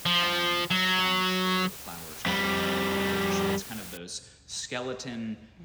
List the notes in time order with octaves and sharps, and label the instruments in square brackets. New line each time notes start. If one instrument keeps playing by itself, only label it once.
[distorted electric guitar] F3
F#3
[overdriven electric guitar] F2 G3